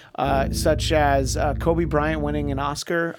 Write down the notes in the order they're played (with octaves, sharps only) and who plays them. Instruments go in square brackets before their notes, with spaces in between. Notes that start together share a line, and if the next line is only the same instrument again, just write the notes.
[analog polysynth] B1 E2 A2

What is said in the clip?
uh, such as uh, Kobe Bryant winning an Oscar.